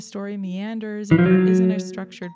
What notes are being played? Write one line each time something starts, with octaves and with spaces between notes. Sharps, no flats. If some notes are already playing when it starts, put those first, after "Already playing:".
E3
F3
F#3